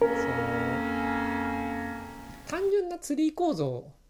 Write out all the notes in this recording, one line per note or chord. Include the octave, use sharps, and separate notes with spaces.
F2 A#3 C#4 A#4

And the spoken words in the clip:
その単純なツリー構造